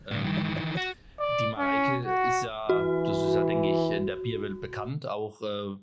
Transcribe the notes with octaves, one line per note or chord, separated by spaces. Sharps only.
A2 D3
D#3 E3
F#4
D5
C#4
F#4
E3 F#4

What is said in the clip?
ähm, die Mareike ist ja, das ist ja, denke ich, in der Bierwelt bekannt, auch äh,